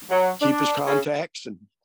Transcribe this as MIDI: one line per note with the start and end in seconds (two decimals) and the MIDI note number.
0.10 0.29 54
0.41 0.76 62
0.87 0.98 49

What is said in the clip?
keep his contacts and